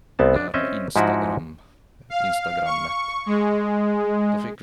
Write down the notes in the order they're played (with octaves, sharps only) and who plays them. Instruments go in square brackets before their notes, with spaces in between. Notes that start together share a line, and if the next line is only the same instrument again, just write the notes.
[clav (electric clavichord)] C2 B3 C4 A5
D4
C4 C#4 D#5 E5
G#2 F3 D#4 E4 F#4 F#5
[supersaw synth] F5
C#6
G#3